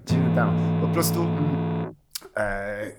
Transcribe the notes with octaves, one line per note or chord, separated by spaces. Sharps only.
G#2 E3 A#3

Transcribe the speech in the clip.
Dziwny temat. Po prostu mm, e,